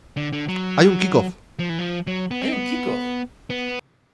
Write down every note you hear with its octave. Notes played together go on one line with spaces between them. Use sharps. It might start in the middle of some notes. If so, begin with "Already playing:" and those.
D3
D3
F#3
F3
E3
F3
F#3
B3
C4
B3
B3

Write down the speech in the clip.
Hay un kickoff. Hay un kickoff.